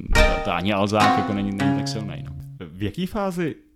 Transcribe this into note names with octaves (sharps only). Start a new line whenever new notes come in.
A#4 D#5 G5 A5
B3 C4 F4 F#4
C#3